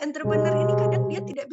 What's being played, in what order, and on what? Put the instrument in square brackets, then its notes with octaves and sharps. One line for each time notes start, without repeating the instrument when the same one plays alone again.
[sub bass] B2 [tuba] G3 [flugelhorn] G#3 [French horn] G#4